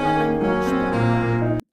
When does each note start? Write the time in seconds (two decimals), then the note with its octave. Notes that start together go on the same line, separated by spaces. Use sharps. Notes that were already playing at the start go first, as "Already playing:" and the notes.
Already playing: D#3 C#4 G#4
0.16 A#3
0.41 F#3 C#4
0.66 C4
0.91 A#2 A#3
1.16 A#2
1.42 D#4